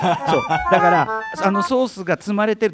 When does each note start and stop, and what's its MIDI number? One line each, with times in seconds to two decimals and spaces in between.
0.20 0.28 61
0.31 0.45 86
0.51 0.62 78
0.65 0.74 65
0.79 0.92 68
0.94 1.02 83
1.06 1.20 57
1.20 1.33 81
1.37 1.50 63
1.54 1.66 65